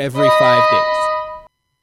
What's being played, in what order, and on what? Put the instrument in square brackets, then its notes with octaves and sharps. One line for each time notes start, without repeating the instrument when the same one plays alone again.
[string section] D#5 B5